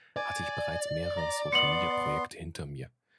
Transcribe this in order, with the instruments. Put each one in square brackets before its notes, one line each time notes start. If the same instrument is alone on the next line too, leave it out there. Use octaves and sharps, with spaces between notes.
[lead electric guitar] D5 [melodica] G#5
[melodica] A#5
[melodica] B3 C6 [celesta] C#7 F#7